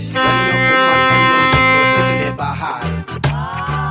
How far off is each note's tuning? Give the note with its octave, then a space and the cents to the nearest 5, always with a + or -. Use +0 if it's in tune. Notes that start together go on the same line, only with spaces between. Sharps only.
C4 -5